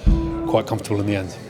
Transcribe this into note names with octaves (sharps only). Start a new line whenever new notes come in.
D3 E4